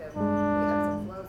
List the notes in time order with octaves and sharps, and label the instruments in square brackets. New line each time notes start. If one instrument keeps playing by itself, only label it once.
[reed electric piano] G2 G#3 [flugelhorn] D4